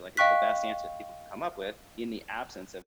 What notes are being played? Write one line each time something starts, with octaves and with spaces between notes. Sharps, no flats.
D#5 F5 G5 C#6 F#6 B6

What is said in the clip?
Like it's the best answer that people can come up with in the absence of